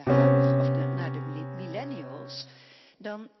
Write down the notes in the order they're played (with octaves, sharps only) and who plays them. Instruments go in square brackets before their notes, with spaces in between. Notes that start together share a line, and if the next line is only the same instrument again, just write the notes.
[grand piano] C3 B3 C#4